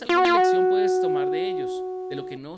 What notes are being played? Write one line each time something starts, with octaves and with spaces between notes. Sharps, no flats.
F4
F#4
F4
F#4